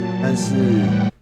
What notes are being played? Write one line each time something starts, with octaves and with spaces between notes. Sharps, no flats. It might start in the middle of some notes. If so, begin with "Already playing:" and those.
Already playing: A#2 F#3 A5
A2 E3 G3 G5
F#5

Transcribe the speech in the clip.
但是